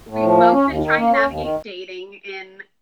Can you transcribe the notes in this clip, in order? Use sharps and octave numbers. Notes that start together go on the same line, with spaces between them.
A2
F3
A#3
C#4
D#2
D#3
A#3
C#4
D#2
D#3